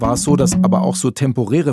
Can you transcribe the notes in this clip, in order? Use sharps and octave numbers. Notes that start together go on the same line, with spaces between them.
C#4
G3
F3
F3
F#3